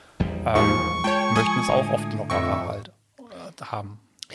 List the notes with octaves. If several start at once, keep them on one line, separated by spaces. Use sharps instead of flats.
A#1 E2 G3
D#2 G#2 F3 C#6
G#3 F4 C#5 G5 A5
F3 G#5 D#6
A2 D3
F2 D#5 E5 G5 C#6